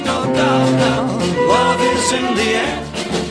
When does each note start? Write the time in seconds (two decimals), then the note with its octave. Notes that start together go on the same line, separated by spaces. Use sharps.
0.22 C3
1.35 B4
2.18 F#4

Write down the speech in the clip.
no doubt now, love is in the air.